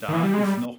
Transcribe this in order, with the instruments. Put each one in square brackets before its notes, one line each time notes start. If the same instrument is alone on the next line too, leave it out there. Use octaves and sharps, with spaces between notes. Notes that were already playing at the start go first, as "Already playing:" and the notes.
[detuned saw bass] D#3
E3
G3
G#3
G3